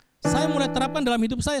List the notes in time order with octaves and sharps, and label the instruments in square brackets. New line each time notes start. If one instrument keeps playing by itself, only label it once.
[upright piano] E3 D4